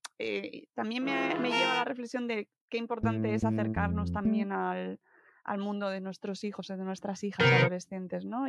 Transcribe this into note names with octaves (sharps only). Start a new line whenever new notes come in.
E3 G#3 F4
A#4 A5
A2
A2
F2
A3
C3 D#3 B3 A#4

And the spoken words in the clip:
eh, también me, me, lleva a la reflexión de qué importante es acercarnos también al, al mundo de nuestros hijos, de nuestras hijas adolescentes, ¿no?